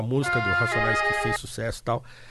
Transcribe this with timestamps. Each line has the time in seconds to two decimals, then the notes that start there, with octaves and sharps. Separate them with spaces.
0.23 F4 F5
0.71 G#4 D#5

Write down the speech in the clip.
música do Racionais que fez sucesso e tal,